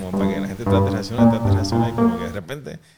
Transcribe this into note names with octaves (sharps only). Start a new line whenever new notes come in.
G2
G2
A#2
G2
A#2
A#3